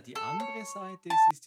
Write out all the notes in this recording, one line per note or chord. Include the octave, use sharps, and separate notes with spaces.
A4
C#5
A5